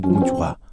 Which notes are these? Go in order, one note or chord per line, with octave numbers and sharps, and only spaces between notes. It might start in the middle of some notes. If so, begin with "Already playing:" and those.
C#4
F3
C#4
C4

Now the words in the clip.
보면 좋아.